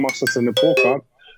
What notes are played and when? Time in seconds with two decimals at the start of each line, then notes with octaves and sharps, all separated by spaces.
0.09 C#7
0.27 G6
0.57 C5
0.77 G4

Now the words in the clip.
machst, hast du eine Pro-Card.